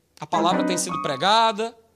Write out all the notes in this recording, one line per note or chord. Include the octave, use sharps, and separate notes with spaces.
F3 G#3 E4 G#5
F#3 C4 D4 D#4 B4
C#6 D#6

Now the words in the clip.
a palavra tem sido pregada,